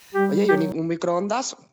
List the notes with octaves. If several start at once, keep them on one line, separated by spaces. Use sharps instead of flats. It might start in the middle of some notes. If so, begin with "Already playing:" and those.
G3 G4
F#3 G4